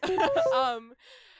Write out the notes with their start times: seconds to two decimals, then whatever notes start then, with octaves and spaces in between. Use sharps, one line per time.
0.09 F#4
0.18 A5
0.27 C#5
0.37 E5
0.46 C5